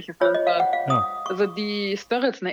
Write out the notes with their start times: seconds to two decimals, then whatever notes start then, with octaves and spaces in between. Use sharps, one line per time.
0.21 F4 C5 C#5
0.34 D#5
0.47 F5
0.60 F#5
0.73 F5
0.90 D#6
1.26 C#6